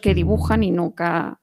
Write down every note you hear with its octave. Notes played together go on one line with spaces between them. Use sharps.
E1 E2 D3